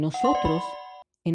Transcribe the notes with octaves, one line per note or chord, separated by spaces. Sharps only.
F#5
C6
D5
B5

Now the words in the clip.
nosotros, en